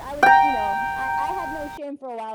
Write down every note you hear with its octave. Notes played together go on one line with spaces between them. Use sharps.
G5 A#5